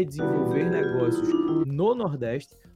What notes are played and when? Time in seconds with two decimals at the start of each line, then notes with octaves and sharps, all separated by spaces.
0.19 C3 E3 G3 B3 F#4
0.51 G4
0.61 G#4
0.73 G4
0.83 F4
1.00 E4
1.15 D#4
1.32 D4
1.48 D#3 E4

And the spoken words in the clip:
e desenvolver negócios no Nordeste,